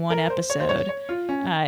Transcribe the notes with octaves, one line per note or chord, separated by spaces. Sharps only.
A#4
C5
C#5
C5
C#5
C#5
F4
C#4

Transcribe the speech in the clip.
one episode. Uh,